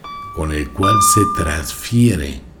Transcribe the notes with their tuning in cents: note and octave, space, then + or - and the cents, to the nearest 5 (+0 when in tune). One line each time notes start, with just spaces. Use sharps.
D6 -30
D6 +35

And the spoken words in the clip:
con el cual se transfiere